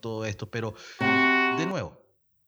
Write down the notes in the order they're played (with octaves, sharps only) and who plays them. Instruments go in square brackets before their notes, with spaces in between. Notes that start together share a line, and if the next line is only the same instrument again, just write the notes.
[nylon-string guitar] C3 [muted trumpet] F#4